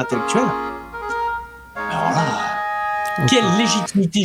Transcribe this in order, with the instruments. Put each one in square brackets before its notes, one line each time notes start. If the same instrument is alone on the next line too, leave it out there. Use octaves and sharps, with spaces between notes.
[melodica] A#4
A#3 C#4 F4 G#4
A#4
G#4
A#4
G#3 D#4 C#5 F5
C#5 F5
A#4 D#5
D#5 G#5
A#3 D#4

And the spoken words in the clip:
intellectuel, ben alors là, quelle légitimité